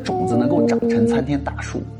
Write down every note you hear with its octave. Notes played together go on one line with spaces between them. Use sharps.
F#4
D4
A#3
A#3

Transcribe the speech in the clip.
种子能够长成参天大树，